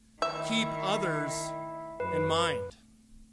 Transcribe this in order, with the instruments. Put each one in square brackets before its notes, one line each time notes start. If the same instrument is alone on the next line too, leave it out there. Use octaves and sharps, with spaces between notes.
[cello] D#3 [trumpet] E4 [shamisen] E5
[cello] F#2 [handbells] B4